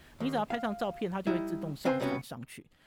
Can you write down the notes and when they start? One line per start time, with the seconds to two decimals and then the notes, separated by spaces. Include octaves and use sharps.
0.20 D#2
0.50 F5
1.27 G3 D#4 E4
1.85 C4 B4 C5 F5 G#5
2.00 C3 G3 B3 C#4 F#4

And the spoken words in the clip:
你只要拍上照片，它就会自动上传上去